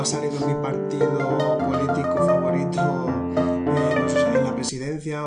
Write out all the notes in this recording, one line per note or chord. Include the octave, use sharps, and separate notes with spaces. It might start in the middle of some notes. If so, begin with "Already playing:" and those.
Already playing: D3 G3 A#3
D3
D3
G3
D3 A#4
F5
D3
D#5
F2 F5
D#5
F2 F5
D#5
F3 D5
D#5
F3
F3 F5
F2
F2 D#5
D3
D#5
D#5
F2 D5
D5
A#3
C5